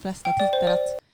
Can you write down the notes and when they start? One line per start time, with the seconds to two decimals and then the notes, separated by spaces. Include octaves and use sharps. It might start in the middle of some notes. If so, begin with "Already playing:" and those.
0.25 G5
0.40 D5
0.53 C5
0.67 D5